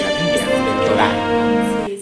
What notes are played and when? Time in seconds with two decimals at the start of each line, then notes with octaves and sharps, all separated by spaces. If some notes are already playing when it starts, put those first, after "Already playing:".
Already playing: D4 D5
0.16 G2 F3 A#3 D#4
0.48 C4 C5
0.80 A#3 A#4
1.43 D#3 G#3 C4 D#4